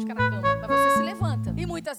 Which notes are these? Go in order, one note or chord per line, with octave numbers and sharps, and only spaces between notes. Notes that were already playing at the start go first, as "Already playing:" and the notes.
Already playing: A3
A2 B4
A1 C#5
C#4 C#5
A3
A2
A1